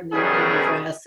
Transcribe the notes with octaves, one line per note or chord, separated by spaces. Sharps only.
B1 F#2 B2 D#3 G3 G#4